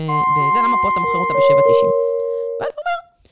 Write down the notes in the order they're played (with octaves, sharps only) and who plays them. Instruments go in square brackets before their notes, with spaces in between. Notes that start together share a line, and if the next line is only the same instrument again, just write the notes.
[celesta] F#5 [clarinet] C6
[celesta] F#4
F#5
A#4
C#5
A#4